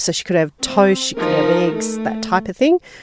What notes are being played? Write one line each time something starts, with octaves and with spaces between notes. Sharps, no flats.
C4
F3 D#4 A#4
A3